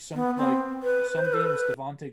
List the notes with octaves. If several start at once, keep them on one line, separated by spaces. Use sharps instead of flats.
B3
C4
B4
C5
B4
A4
B4